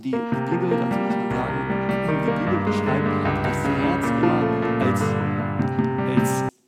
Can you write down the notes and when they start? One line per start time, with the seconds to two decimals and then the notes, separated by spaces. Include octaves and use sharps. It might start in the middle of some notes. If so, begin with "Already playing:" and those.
0.13 A#3
0.32 C3
0.52 F3
0.71 A#3
0.91 G3
1.10 G3
1.30 C2
1.50 C2
1.70 G3
1.89 G3
2.08 D#3
2.28 A#3
2.47 G2
2.67 G#3
2.86 D3
3.06 G2
3.25 C#2
3.44 C#2
3.65 C#3
3.84 C#3
4.03 A#2
4.23 F3
4.42 A3
4.62 A#2
4.82 G2
5.01 D3
5.20 D3
5.40 G2
5.59 C3
5.79 C3
5.98 G3
6.17 C3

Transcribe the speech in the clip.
die, die Bibel, dazu muss man sagen, die Bibel beschreibt das Herz immer als, als